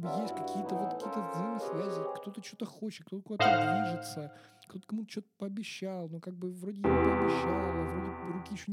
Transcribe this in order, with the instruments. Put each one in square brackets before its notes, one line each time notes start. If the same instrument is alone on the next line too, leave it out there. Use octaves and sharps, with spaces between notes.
[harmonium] G3 B3 C#4 F4 A#4 E5
G2 E4 F#4
A2 E3 A3 B3 D#4 E4
C#4 F4 A4 A#4 C5
C4 G4 G#4 B4 C#5 D#5
[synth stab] A2 D#4 C5 F5 F#5 F6
[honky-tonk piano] E2 C3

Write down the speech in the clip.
бы есть какие-то вот какие-то взаимосвязи, кто-то что-то хочет, кто-то куда-то движется, кто-то кому-то что-то пообещал, но как бы вроде и не пообещал, а вроде руки еще